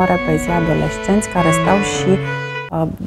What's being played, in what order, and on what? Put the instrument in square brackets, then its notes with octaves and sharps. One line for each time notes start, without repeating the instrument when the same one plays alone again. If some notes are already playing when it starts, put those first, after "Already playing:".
Already playing: [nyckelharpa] C#5
[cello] B3
[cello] A3 [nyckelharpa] B4
[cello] E3 [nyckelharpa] C#5
[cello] D3 [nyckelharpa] B4
[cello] C#3 [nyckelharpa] A4
[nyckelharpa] B4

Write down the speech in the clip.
ore pe zi adolescenți care stau și uh,